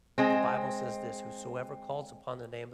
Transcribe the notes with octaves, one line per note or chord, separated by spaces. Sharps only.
G#3 C4